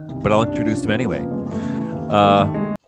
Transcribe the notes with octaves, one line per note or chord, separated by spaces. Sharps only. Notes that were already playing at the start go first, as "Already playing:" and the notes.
Already playing: D#3
C2
C2
A#2 D4
F3
F1 C#4
F3 B3
F2 B3
C#3 A#3
E2 G#3
E2 A3
C#3
E3 A3
D#2 A#3
D#3
D#3 A3
D#2
G#3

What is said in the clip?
but I'll introduce him anyway. Uh,